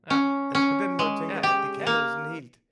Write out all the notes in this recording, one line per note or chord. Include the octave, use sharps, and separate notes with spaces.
C#4
C#4
G#3
G4
A#3